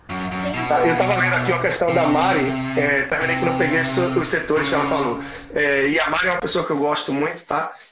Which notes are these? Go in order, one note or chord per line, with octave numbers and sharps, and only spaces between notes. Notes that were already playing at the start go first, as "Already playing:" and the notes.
F#2
F#2
B2
C3
C3
C#3